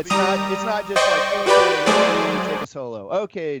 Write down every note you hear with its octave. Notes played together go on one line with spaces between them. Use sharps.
G3 A#5 D#6
C5 D5 D#5 G5 C#6
F#4 G4 B4 D5 G5 B5
F#3 G#3 A3 G#4 C5 D5